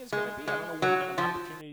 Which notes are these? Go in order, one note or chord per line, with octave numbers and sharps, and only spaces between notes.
G#3
G#3
F#3
F3